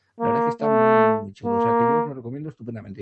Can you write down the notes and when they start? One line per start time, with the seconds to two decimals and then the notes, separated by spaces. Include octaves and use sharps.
0.20 A#3
0.62 A3
1.46 A#3